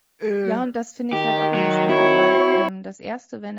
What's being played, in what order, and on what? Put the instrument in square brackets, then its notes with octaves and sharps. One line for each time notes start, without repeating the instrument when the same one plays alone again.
[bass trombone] D#3 [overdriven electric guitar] G4
[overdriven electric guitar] F#3
[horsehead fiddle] C4 C#5 [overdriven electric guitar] E4 [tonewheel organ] F#4